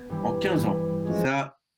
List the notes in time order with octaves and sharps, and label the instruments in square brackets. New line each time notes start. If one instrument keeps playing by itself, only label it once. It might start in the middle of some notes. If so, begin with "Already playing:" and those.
Already playing: [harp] B3
G2 E3 G3
G2 E3 G3
[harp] F3 A3 C#4 F4 G#4 [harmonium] G#3